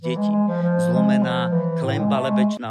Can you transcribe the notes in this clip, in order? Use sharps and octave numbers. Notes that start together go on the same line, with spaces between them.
E3
G#3
G#3
F3
F3
G#3
F3
E3
A2
G#3
A3
G#3